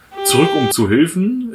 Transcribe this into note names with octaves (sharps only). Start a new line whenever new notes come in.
G4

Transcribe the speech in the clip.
zurück, um zu helfen.